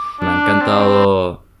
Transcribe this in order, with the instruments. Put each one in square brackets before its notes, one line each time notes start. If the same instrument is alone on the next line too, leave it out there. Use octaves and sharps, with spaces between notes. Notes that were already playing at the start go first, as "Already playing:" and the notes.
Already playing: [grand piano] D6
[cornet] D4
C4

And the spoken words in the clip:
Me ha encantado